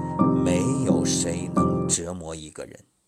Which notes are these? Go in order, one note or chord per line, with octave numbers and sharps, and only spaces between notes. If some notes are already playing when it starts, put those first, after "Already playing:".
Already playing: F2 C3 D#3 C4 A#5
F2 C3 D#3 G3 C4 D6
F2 C3 D#3 G3 C4
F2 C3 D#3 G3 C4 D6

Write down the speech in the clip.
：“没有谁能折磨一个人，